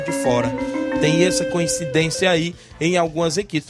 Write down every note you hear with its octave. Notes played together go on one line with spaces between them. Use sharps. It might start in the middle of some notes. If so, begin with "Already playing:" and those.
Already playing: C#5
C#4
B3
C4
B4
C#4 C5
C#4 D#4
C4 D4
C4 D4
B4
C5